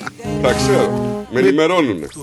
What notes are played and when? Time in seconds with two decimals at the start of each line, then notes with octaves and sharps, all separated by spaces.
0.25 D3 G#3
0.56 C3
0.71 G#3
0.88 B2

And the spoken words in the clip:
Τα ξέρω. Με ενημερώνουν.